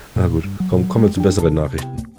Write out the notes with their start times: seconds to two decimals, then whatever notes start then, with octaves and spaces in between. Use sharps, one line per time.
0.16 A#2
0.44 G2
0.60 F#3
0.71 A#2
0.83 F#3
0.98 G#3
1.17 D4